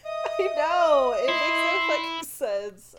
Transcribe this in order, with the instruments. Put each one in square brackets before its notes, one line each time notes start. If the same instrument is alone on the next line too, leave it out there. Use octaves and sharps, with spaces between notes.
[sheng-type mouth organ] D#5 D#6 [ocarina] E5
[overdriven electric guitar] E4 [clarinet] C6